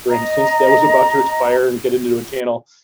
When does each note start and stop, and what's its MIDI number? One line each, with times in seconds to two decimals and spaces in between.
0.09 1.55 75
0.09 1.55 82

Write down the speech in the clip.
for instance, that was about to expire and get into a channel